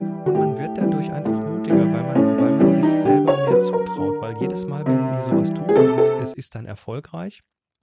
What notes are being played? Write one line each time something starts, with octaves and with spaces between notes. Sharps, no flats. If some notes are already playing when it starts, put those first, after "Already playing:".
Already playing: E3 G3
F#4
A2 G4
E3 G3
A2
E3 G3
A2 C#4
C#4
E3 G3 C#4
D#4
D3 G4
C#5
A#4
F#3 B4
A#4
D3
F#3
C3
E3 G3
G#4
C3 A4
A4